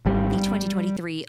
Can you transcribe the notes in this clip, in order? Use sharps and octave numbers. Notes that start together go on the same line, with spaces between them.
G#1 G3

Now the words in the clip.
the 2023